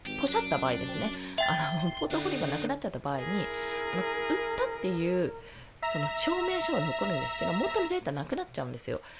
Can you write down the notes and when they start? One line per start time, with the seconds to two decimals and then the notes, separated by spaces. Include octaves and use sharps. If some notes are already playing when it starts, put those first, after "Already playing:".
0.06 G#1 G4
0.28 F#2 D4
1.38 E5 G5 C6 A6
2.11 D3 D4 D#4
3.17 E4 G#4 A#4 A#6
5.82 E5 A#5